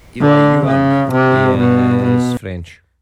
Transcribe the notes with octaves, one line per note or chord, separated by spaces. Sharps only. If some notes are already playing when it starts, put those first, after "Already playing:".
D3
C#3
C3
B2
B2